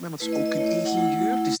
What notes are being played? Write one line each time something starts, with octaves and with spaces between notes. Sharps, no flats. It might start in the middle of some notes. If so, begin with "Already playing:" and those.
A3 E4 B4
D#5
D#5
A3 E4 C#5
D#5
F#5
A3 E4
A3 E4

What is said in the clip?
mij, maar het is ook een ingenieur. Dus